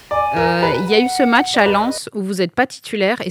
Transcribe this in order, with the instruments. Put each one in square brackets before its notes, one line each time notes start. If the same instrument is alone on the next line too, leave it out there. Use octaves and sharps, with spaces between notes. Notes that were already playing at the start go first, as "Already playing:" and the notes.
[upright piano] D5 [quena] G#5
[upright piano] A#4
B4
[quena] F#5
[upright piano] D5
[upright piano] B4 [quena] D#5